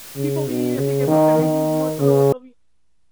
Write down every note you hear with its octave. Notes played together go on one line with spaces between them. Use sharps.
C#3
B2
C#3
D#3
D#3
C#3